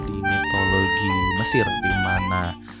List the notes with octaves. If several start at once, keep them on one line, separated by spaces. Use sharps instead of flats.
G5
A#5
B5
A#5
A5
G#5
G5
F#5
G5
B5
C6